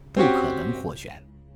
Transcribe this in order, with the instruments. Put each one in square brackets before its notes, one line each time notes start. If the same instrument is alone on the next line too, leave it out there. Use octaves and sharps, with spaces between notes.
[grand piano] C4 C#4 F#4 G4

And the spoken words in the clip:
不可能获选。